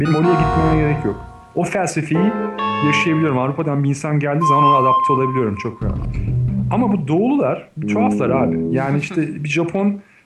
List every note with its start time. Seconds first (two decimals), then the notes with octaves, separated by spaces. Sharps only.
0.05 D#3 D#6 F#6
0.23 A#3 F4 F#4
0.39 A1
0.53 E2
0.65 A#1
2.15 G#3 F4 A4 C5
2.59 G#2 C#5 A5
4.41 C6
5.81 D#1
5.96 F1
6.15 D1
6.28 B1
6.48 G3
7.82 G#2
8.25 E2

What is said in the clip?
Benim oraya gitmeme gerek yok. O felsefeyi yaşayabiliyorum. Avrupa'dan bir insan geldiği zaman ona adapte olabiliyorum çok rahat. Ama bu doğulular bir tuhaflar abi. Yani işte bir Japon